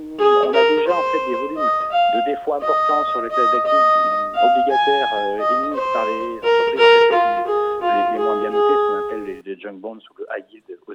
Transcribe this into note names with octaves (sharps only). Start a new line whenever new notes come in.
G#4
A#4
C5
D#5
F5
D#5
D#5
D#5
F5
G#5
D#5
C5
A#4
A#4
F4
G#4
F4
G#4
G#4